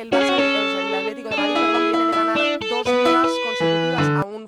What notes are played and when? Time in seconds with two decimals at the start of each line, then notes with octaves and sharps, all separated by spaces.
0.12 C#4 F#4
0.21 G#4
0.29 F#4
0.38 C#4 A4
1.31 A4
1.37 D4 G#4
1.55 E4
1.74 E4
1.93 E4
2.12 E4
2.36 D4
2.62 A4
2.86 B3 B4
3.05 E4
3.24 B4
3.60 E3
3.98 D3